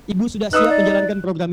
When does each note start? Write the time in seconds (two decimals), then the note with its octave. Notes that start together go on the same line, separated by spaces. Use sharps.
0.53 D#4 B4 D#6 E6 F#6
0.70 D5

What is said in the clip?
ibu sudah siap menjalankan program